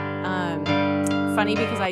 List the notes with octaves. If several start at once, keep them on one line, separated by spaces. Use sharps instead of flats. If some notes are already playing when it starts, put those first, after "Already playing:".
Already playing: G2 D3 G3 F5
G2 D3 G3 F5
F5
G2 D3 G3 D#5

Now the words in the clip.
Um, funny because I